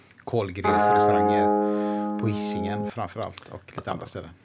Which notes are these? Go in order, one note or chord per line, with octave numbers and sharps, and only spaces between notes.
G#2 G#3